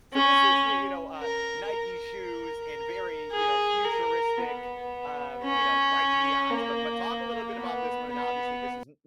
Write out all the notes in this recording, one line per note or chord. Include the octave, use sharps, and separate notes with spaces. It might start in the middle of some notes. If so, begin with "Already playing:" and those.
C#4
A#4
A#4
G#4
A#4
B3
C#4
A#3
B3
B3